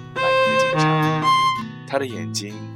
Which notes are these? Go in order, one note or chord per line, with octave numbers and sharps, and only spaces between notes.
C5
D#3
C6